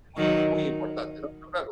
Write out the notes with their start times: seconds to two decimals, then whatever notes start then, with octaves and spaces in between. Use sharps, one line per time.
0.17 D#3 F#3